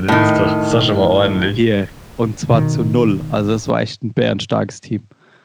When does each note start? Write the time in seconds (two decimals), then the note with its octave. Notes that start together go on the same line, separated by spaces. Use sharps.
0.08 A2 D#3
2.51 B2 D#3